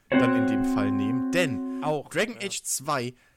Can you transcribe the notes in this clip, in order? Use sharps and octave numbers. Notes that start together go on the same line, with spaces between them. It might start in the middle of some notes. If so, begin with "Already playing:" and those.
C4 F#4 C5 C#5